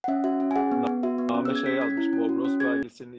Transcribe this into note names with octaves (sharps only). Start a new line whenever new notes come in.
F#5
C#4 E5
F#4 E5
C#4
G#5
G#4 F#5
B3
B3
F#4 E5
B3
C#4
E6
G#4
G#6
C#4 B6
C#4 G#6
E4
C#4
F#4
C#4
G#4 G#6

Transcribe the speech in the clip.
Name şey yazmış. Bob Ross belgeselini